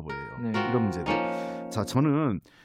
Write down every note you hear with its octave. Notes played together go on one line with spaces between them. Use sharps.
A#4
C4 F4 F#4 A#4
F3 A#3 C#4 D#4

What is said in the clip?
보여요. 네. 이런 문제들. 자, 저는